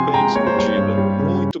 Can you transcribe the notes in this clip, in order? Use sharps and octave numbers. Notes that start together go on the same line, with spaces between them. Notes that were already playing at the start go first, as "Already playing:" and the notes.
Already playing: C3 F3 G#5 C6
G#3 G5 A#5
A#3 C#5
C5
G3 C#5
G2
G3
C#3